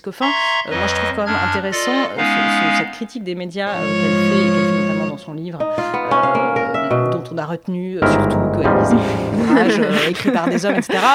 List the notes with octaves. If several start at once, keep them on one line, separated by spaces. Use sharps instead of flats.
E5 A#5 C6 C#6 G#6
F2 F#3 B4 D#5
F#2 D4 F6 G#6
F4 A4 D5 D#5
G#3 B3 C#4 D#4 F5
G#2 F3 C#5
D#4
F4
B3
C#4
F5
A#3
A#4
E5
B2
G1 G#2 D#3 E4 A#4
A1 E2 G#2 F3 G3 D#5